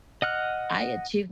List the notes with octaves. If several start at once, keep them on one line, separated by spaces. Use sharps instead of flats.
D#5 F#5 F6 F#6